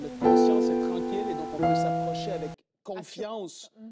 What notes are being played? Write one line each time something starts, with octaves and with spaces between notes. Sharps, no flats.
B3 F4 A4 G5
E3 F5